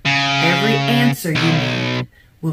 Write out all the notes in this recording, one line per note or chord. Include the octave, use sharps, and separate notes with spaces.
C#3
B1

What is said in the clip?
Every answer you need will